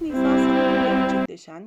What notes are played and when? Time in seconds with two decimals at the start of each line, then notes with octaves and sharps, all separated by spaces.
0.14 G3 C4 E4